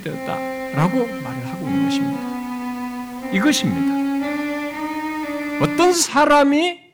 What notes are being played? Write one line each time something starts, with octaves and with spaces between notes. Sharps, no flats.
C4
C#4
B3
C4
C#4
D4
D#4
D4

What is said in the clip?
되었다. 라고 말을 하고 있는 것입니다. 이것입니다. 어떤 사람이